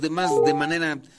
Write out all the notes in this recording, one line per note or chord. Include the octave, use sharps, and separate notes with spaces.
F#5
A5
G#4
A#4
G5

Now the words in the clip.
demás de manera